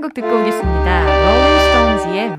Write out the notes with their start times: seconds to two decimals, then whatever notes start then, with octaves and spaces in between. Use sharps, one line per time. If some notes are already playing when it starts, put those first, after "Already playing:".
0.20 A3 F4
0.64 C#2 D#4 G4
1.08 D5